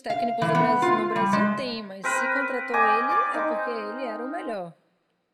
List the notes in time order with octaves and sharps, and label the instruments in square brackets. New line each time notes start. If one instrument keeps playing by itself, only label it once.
[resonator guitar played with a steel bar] F5
E3
B3
F4
G3
G#3
[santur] C4 A#4 B4
D#5 G5 G#5 D6
D5 D6
D#4 C5